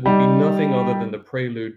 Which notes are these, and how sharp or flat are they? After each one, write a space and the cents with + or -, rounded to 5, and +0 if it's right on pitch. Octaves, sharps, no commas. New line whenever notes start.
G3 -5 D#4 +0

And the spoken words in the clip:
will be nothing other than the prelude